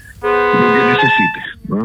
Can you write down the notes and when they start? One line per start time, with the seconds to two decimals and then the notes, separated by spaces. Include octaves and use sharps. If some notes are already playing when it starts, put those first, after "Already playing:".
0.24 B3 G#4 C5
0.99 A5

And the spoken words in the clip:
lo que necesite.